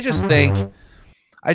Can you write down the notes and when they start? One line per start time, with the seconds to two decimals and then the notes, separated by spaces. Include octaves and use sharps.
0.10 D#3
0.16 F#2
0.23 G3
0.30 C3
0.36 G2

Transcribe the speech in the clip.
just think I